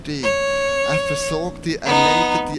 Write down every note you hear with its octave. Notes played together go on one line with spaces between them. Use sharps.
C#5
B3 D#4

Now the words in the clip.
dich. Er versorgt dich, er leitet dich,